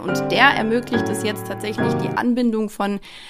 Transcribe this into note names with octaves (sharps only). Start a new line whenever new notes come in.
D3 G3 C4 F6
G#6
A2 F#3 A3 C#4 G#6
C3 D#3 F#3 A#3 G#6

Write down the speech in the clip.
Und der ermöglicht es jetzt tatsächlich die Anbindung von